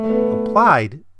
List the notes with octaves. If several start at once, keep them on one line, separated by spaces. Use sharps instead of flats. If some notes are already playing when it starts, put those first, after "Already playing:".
Already playing: A3
B3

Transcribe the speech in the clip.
applied,